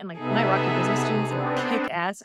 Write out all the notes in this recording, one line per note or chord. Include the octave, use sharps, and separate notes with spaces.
C3 B3 D#4 G#4 A4 E5
B3 C4 D4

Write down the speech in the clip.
And like my Rock Your Business students, they're kick ass.